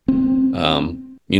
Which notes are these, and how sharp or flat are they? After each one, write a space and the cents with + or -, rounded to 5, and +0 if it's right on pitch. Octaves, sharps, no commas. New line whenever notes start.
C4 +0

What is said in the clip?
Um, you